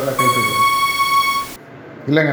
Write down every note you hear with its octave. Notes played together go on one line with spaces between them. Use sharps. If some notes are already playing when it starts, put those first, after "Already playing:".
C#6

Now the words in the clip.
இருந்தால் கைத்துக்கணும் இல்லைங்க